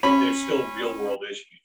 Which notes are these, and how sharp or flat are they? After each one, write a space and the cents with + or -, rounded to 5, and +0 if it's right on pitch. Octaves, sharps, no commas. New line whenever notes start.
C#4 -25 B5 +0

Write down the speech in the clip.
there's still real world issues.